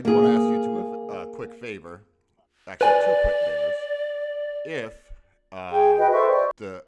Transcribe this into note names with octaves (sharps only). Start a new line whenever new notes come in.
A#3 G#4
B4 D5 G#5
G#4 G5
F#4 B4 D#5 G5
A4 C5 E5 C#6
D5